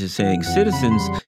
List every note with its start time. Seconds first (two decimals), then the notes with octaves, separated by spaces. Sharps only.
0.18 E3 F#5
0.46 F2 F#5
0.72 C#3 B5
0.91 C6
0.99 G3